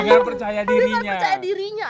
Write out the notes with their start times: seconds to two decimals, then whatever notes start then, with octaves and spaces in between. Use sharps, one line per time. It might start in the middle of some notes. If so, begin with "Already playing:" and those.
Already playing: G#4
0.10 B4
0.68 B4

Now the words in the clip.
dengan percaya Dengan dirinya percaya dirinya.